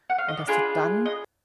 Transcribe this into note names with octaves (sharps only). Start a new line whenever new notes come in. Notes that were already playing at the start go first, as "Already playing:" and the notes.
F#5
F5
D#5
D5
D4 F4 G#4 B4
D#5